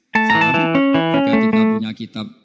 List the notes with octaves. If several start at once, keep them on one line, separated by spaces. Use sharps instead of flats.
A3 A5
E3 A#5
A5
E3
C#4
E3
C#4
A3
A3